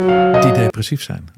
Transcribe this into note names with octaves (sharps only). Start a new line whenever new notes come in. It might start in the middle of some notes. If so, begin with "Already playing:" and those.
Already playing: F#3
F5
D#5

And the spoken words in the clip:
die depressief zijn.